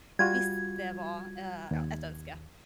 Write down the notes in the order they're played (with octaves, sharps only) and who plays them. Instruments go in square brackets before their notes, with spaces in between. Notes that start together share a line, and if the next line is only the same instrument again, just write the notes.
[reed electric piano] G3 F4 F#4 [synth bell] G#6
[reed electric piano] D#2